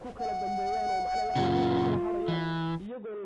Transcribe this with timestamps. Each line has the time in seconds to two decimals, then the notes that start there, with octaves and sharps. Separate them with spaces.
0.19 F#5
1.36 F#2 A#2 C#3 F4
2.28 E3